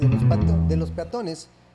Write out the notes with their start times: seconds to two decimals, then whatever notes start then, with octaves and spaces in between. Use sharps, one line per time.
0.02 C3
0.12 A2
0.22 B2
0.31 G#2
0.41 E2